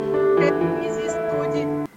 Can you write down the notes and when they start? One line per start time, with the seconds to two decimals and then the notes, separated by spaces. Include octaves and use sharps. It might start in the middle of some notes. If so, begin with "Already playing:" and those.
Already playing: D3 A3 G4
0.14 D4
0.37 E3
0.61 E3
0.85 A3
1.08 E4
1.32 D3
1.56 D3